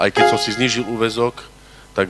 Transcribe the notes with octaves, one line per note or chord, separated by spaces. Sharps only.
G#4 F5